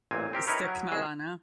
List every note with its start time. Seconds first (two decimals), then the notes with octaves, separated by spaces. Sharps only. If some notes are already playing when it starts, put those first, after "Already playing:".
0.11 A1 A#2 C4 G#5
0.33 C4 G4 A#4
0.47 D#4 E4 A#4 B4 C#5
0.64 F#3
0.92 C2 G#3 G#4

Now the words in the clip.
Ist der Knaller, ne?